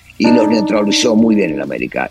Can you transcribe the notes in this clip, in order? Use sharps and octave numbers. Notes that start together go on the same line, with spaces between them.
D4 D#4